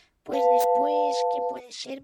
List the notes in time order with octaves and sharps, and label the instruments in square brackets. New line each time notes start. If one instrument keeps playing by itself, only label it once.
[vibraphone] B4 F5 A5